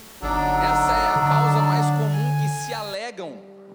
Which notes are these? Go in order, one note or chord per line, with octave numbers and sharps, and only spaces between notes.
G1 F#3 D4 D#4 A4
D3
G#5